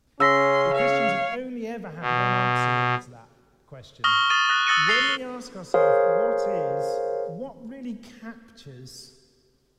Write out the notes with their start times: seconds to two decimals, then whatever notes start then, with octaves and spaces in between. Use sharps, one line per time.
0.20 C#3 C#4 C6 E6 A#6 B6
0.73 C#5 F5
2.01 B2
4.04 C#6 D#6 F6 A#6 G7
4.30 D#6 A6 D#7
4.49 D#6 F#6 A#6
4.67 D#6 E6 A6 A#6 C#7 D#7
4.87 A6 A#6 C7 F7 G7
5.74 G#4 A#4 C5 C#5 F5